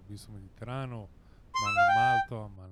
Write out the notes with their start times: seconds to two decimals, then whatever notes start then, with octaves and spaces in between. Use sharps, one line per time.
1.55 C6
1.66 E6
1.77 F5
1.88 G5